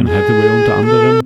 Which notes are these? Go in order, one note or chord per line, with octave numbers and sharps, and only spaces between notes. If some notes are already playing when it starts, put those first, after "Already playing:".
G#4
A4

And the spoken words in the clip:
Anne Hathaway unter anderem.